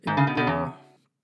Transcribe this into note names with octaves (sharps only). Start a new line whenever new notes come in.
G#2
C#3
B2
B2
E2